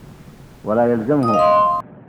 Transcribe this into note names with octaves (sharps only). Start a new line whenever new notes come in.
D#6
D#5
F5
C6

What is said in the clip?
ولا يلزمه